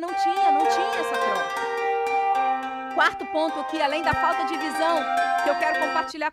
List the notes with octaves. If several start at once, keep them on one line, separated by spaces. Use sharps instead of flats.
G4 G5
G4
A#3 A#4
C5
A#3 C5
C5
G4
C5
G4
A#4
G4
G4
C4
C4
G4
G4
D#4 C5
D#5
C4
G5
C4
A#5
G4 C6
A#5
D#4
G5
C4
F5
F4 G5
A#5
F4
A#5
C4
A#5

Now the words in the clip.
não tinha, não tinha essa troca. Quarto ponto aqui, além da falta de visão, que eu quero compartilhar